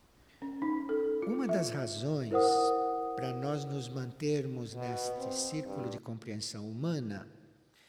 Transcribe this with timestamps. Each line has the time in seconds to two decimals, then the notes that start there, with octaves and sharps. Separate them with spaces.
0.42 C#4
0.62 D#4
0.89 A4
1.22 F4
1.49 E5
2.31 E4 A#4 C5 F#5 D#6
4.75 B2
5.18 C4
5.66 G2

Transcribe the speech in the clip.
Uma das razões para nós nos mantermos neste círculo de compreensão humana,